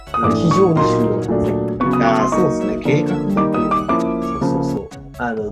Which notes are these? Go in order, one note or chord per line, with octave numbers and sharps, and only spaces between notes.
D#6
A2 E3 A3 D4 D6
C#6
A#2 F#3 A#3 D#4 C6
A#2 F#3 A3 D4
C#3 F#3 B3 C#6
D#6
C#6
C6
F#3 A#3 D#4 C#6
D3 F3 A#3 D4
D#3 G3 A#3 D#4 D6
D#6
D6
F3 A#3 C#4 E4 D6
C#3 F3 A#3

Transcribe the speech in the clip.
うんあの非常に重要なんですね。ああ、そうですね。計画ね。うん。そうそうそうあの。